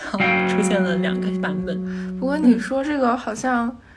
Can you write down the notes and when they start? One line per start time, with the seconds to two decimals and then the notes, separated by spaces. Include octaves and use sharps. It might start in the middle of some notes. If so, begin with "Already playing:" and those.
0.20 F#3 F5 G5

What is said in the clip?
出现了两个版本。不过你说这个好像